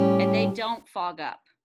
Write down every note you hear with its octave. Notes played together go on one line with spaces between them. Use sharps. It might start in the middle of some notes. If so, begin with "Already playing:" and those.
Already playing: A2 G3 C#4 G4